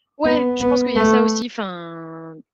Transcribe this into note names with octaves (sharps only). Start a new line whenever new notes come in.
B3
B3
A3